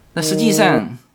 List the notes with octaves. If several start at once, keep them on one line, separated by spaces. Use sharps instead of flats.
D#3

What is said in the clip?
那实际上，